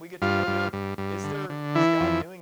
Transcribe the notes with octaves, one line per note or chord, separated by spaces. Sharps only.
G2 F4
G2
G2
G2
D3
D3
E3 E4
F2